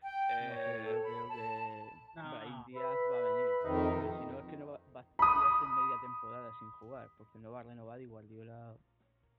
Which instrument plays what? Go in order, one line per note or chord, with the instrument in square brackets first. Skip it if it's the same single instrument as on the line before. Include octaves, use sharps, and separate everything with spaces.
[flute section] G5
C#5
A4
B5
A5
[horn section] B4 E5 B5
[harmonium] F2 D#3 [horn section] C3 D#4
[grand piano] B5 D#6